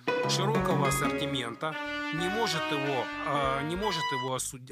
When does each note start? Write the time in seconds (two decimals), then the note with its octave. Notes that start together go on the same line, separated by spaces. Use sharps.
0.08 B4
0.23 C#2
0.55 F#3
0.70 C#3
0.85 G#4
1.05 C#4
1.72 D4
2.18 F#4
2.54 D#4
2.84 D4
3.34 A#3
3.83 B5